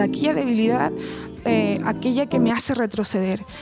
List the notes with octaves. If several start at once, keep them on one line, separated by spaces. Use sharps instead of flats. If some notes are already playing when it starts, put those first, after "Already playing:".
Already playing: C3 D#3 F#3 A3 C4
C3 D#3 F#3 A3 C4
G#2 E3 G3 C4 E4
E3 G3 C4 E4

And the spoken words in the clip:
Aquella debilidad eh, aquella que me hace retroceder.